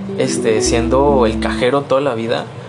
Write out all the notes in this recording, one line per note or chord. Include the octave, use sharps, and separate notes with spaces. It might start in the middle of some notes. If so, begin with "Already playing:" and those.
Already playing: G3
G4
B3
E4
F#4
F#4
C2 E4
A3